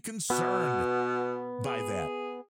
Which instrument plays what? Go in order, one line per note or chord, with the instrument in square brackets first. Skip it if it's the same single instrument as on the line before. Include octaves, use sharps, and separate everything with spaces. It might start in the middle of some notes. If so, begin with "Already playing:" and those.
[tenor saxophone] B2 [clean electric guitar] B3
[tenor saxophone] G#4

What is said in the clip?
concerned by that